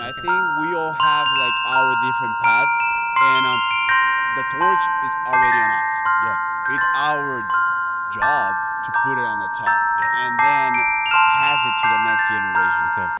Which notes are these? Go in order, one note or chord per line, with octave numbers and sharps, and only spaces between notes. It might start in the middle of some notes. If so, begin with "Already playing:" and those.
Already playing: E6 G6 F7
A#5 F6
C6 G6 F7
F7
E7
A#5 F6
A#5 F6 D7
E7
C6 F6 C7
G7
F7
D7
C6 G6 A#6
A5 C6 G6
A5 D6 G6 C7
A#6
A6
A#6
C6 F6
G6
C6 G6 A6
C6 F6
A5 D6 G6 A6
A#5 D6 G6
A#5 E6 G6 A6
A#6
A5 D6 G6 C7
D7
F7
A5 C6 F6 E7
E7
F7
A5 D6 G6 C7
G6
A6
A#5 F6 G6